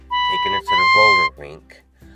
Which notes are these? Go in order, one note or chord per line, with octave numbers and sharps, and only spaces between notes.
B5
B5
C6